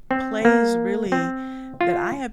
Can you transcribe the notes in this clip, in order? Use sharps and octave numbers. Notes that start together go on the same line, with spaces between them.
C4
A#3
C4
F4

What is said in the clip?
plays, really, that I have